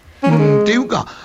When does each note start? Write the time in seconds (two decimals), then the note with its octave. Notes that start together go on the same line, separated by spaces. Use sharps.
0.23 C#4
0.31 A#3
0.38 G#3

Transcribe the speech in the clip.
うん、っていうか、